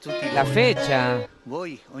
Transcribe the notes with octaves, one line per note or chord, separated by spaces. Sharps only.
F4 D#5
C#4 D4 A#6
C3
C#4
B3 C#4 C#5 D#5